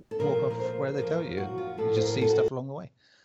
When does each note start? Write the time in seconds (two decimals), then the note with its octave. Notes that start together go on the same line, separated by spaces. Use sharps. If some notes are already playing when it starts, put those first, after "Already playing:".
0.11 A4
0.19 A#2 F3 A#4
0.50 A#4
0.59 C5
0.98 F#2 F3 A#4
1.38 F#4
1.58 F4
1.78 A2 F3 A4
1.96 C5
2.04 A#4
2.21 A4
2.30 F#4